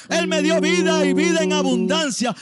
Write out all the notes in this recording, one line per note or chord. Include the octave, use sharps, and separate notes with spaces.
F#3
F#3
F#3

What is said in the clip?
Él me dio vida y vida en abundancia.